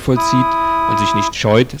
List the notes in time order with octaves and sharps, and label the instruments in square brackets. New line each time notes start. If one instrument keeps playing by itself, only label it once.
[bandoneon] E4 D#6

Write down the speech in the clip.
vollzieht und sich nicht scheut,